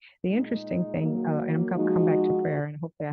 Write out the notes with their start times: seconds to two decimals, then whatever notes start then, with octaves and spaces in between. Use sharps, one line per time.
0.25 A#2 G#3 D#4
0.99 D#3 F#3 A#3
1.72 F3 G#3 D#4 F#4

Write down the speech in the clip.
The interesting thing, uh, and I'm going to come back to prayer, and hopefully I